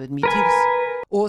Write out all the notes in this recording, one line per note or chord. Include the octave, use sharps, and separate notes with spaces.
A#4 B4 G#5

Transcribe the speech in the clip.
a demitir-se, ou